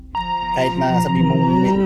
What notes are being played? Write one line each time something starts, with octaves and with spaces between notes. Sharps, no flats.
F3 A#5